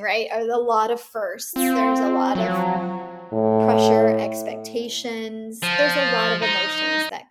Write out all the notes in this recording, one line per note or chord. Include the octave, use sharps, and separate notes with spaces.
C4 F4
F3 F#3
A2
F3
D#4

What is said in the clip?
right, are a lot of firsts. There's a lot of pressure, expectations. There's a lot of emotions that